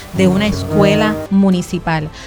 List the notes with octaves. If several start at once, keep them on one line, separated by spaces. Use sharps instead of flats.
F#2
D#3